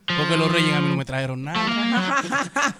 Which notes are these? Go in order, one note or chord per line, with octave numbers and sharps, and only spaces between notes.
F3
A3
A#3
F#3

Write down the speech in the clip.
Porque los reyes a mí no me trajeron nada.